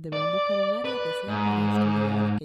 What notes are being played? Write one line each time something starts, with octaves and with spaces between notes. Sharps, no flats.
D5
B4
G#2